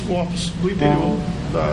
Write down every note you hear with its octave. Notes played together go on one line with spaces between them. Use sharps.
D3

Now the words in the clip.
corpos do interior da,